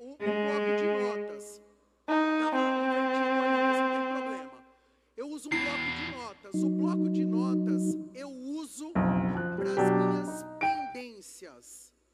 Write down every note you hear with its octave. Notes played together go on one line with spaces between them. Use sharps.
G#3
D#4
C4
E2 B2 E4 C7
F#3 D#4
F#1 B1 F2
F3 F#6
G3
B2 F#3 D4 G4
D#4
G5 D7